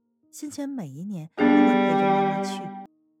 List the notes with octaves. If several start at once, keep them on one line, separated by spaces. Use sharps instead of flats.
G3 B3 D4 G#4